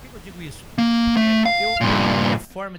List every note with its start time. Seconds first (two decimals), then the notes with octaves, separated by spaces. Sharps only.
0.78 A#3
1.17 A3
1.46 F5
1.81 G2 A#2